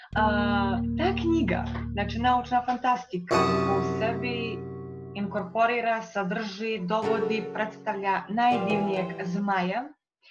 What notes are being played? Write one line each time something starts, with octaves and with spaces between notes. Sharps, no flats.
D1 A#3
C2 F#2 F#4 F#5 A5 D#6
C#3 F#3 F#4 A4 A#4
A#2 G3 C5 F5
E3
C5 G5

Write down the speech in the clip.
a, ta knjiga, znači naučna fantastika, u sebi inkorporira, sadrži, dovodi, predstavlja najdivnijeg zmaja